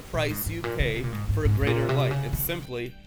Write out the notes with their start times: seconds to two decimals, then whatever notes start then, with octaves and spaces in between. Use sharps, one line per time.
0.14 A#2
0.30 G#2
0.46 G#2
0.64 A#2
0.80 C#3
0.95 C3
1.04 A#2
1.12 G#2
1.29 G#2
1.45 G#2
1.61 G#2
1.67 A#2
1.89 C3
2.11 C#3
2.33 C#3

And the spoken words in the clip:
price you pay for a greater light. It's simply